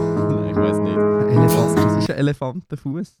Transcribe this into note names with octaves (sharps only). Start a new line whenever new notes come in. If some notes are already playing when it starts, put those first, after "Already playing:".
Already playing: G#2 E3 G#3
G#2
G#2
G#3
E3
G#2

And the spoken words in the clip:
Nein, ich weiß nicht. Ein Elefant? Was ist ein Elefantenfuß?